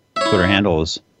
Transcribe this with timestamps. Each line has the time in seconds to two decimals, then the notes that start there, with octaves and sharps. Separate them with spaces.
0.16 E5
0.21 C#5
0.26 E4